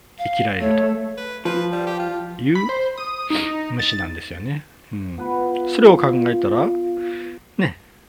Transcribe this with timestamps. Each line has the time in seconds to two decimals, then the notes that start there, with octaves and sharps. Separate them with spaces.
0.19 F5
0.61 A3 C#5
1.17 B4
1.45 F3 B4
1.72 G3
1.86 G4
1.99 F4
2.55 B5
2.69 C5
2.97 D#6
3.30 D#4
3.79 A6
5.18 B3 F4 B4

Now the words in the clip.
生きられると。いう虫なんですよね。うん、それを考えたらね